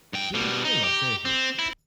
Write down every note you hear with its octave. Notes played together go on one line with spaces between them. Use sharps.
G2 G5
B2 G3
D#4
G4
C4
E4